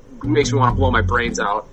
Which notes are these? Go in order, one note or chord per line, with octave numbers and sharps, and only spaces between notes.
B2
A#2 B3
F1 F#2
F#3 C4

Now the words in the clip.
makes me want to blow my brains out.